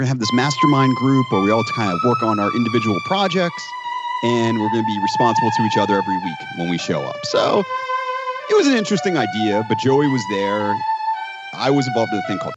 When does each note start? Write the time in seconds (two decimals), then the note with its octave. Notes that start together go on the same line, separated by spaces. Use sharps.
0.23 C6
0.78 C6
1.32 D6
1.87 E6
2.41 D6
3.51 B5
4.60 A5
6.24 G5
6.79 D5
7.33 C5
8.42 D5
8.97 F#5
9.52 A5
10.06 B5
10.60 A5
11.16 G5
11.70 F#5
12.24 E5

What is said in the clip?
gonna have this mastermind group where we all kind of work on our individual projects and we're going to be responsible to each other every week when we show up. So it was an interesting idea, but Joey was there. I was involved in a thing called